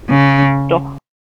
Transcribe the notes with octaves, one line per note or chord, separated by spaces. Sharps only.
C#3